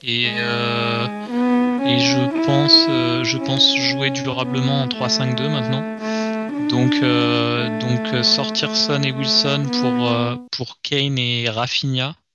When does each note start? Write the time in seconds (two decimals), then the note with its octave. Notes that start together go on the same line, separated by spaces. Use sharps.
0.25 G#3
1.30 B3
1.82 C#4
2.35 E4
3.39 C#4
4.43 B3
4.97 A3
6.01 A3
6.53 D4
7.57 A3
8.63 A3
9.15 A3
9.68 B3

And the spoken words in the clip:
Et euh, et je pense je pense jouer durablement en 3-5-2 maintenant. Donc, euh, donc sortir Son et Wilson pour, euh, pour Kane et Rafinha